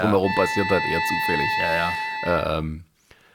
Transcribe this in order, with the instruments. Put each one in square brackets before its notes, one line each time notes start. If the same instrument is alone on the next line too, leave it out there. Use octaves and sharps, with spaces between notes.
[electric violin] A5 B6